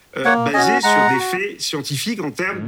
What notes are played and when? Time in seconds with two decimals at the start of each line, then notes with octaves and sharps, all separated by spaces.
0.25 A#3 C#5 F#5
0.54 C#4 F#4 D#5 G#5
0.83 G#3 F#5 A#5
1.13 F#4